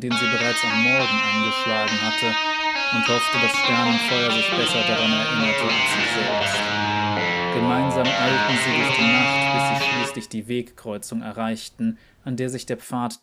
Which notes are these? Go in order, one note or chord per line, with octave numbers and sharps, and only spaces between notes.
C#4
D#4
C#4
C4
D#4
C#4
D#4
C#4
C#4
C4
A#3
G3
G3
F3
D#3
F3
D#3
C#3
A#2
C3
G2
G#2
A#2
G#2
G2
G#2
F2
G2
G#2
C3
D#3
C#3
C3
C#3
C#3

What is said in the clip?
den sie bereits am Morgen eingeschlagen hatte, und hoffte, dass Sternenfeuer sich besser daran erinnerte als sie selbst. Gemeinsam eilten sie durch die Nacht, bis sie schließlich die Wegkreuzung erreichten, an der sich der Pfad